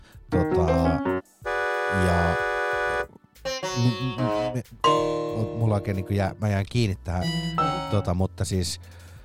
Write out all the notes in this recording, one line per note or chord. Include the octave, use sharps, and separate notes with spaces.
D#3
F#3
C4
C#4
F#2
F#4 G#4 B4 D5
C4
F#3
G#2
A#2 D#3 C6
E3 F3 B5
D#3 C#4 F#5 G5 A#5 E6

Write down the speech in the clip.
Tota, ja me, on, mulla oikein niin jää, mä jään kiinni tähän, Mm. tota, mutta siis